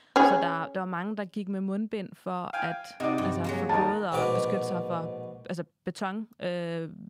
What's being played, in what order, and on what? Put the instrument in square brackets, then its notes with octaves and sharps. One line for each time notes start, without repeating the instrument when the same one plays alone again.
[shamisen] C#4 G#4
[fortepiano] F5 G5 G#5
[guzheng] C3 [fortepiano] D#4 F#4 D5
[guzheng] G2
F#3 G#3 A#3
[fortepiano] D#2 D#4 A#4 [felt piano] A5
[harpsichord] A#1 G#2 B2 B3 F#4 D6